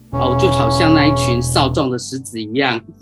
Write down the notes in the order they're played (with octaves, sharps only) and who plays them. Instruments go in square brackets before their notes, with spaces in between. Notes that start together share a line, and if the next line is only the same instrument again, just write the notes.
[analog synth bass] E1 [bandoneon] C#3 E3 C#4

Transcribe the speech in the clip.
哦，就好像那一群少壮的狮子一样，